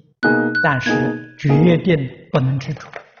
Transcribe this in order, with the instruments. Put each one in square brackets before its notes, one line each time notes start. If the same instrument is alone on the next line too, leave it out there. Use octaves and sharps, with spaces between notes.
[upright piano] B2 A#3 D#4 G#4 [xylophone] F#6
[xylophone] F#6
[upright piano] B2 A#3 D#4 G#4 [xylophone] G#6
[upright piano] B2 A#3 D#4 G#4